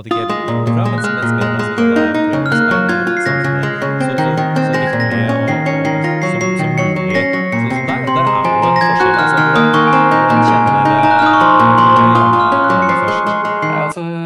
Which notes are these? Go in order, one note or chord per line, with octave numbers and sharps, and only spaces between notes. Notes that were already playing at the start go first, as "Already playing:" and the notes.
F4 D#6
G#3
A#2
A#2
G#3
F#6
G#3 F6
A#2
G#3
G#3
A#3
D#4
D#4
C#3
F6
A#3 F#6
F#3
F4 G#6
F4
C7
C#3 A#6
C#3
G#3
C#3
C4
D#3
D#3
C4
G#3 A#6
G#6
A#2
A#6
A#2
C#4
D#3 C7
C#4 C#7
D#3 C7
F4 A#6
F#3 C7
F#3 C7
D#3
F#3 C#7
F#3
C7
C#4 A#6
F#3 A#6
A#2 C#7
C3
C7
C3 A#6
C3 C6
G#3 A#5
F3 G#5
F3 A#5
A#6
F3 G#6
F#4 F#6
F#6
D#3 F6
D#3 F6
A#3 D#6
D#3 C#6
G#5
C4 A#5
D#4
A#2 A#5
G#5
G#3 G#5
C#3 G#5
D#4
G#5
D#4 A#5
F#6
F6
D#4 D#6
C#6
F3 C6
A#2
F3 C6
A#2
F4 D#6
F4
F6
C#4
F#6
F#3
C#7
F3 C7
G#3
G#3
G#3
D#3 C7